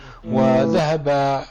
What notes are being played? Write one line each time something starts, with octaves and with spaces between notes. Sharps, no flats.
A2 E3